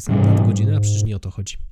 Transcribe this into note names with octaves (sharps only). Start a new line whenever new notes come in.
G#2 C3 E3 G3 C#4